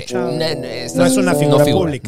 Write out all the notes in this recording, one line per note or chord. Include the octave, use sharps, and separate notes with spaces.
B2
E2
C4
D3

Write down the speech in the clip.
escuchado. No, no, esta- No es una figura pública.